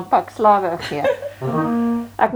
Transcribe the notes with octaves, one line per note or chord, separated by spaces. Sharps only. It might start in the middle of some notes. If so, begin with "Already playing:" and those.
C3
A#3
D#3
D#4
A#3